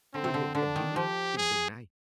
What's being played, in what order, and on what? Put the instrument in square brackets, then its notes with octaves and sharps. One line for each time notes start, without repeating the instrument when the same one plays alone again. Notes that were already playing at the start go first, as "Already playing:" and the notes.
[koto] D3 [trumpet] C4
[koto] C3
D3
[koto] D3 [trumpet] D4
[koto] D#3
[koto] F3 [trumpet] G4
[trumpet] G#4